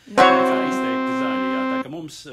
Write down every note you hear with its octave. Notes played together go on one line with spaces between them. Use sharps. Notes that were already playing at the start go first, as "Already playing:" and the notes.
F#3 C4 E4 F#4 C5 C#5